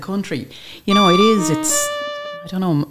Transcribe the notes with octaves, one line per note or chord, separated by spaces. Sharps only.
D6
D#4
D5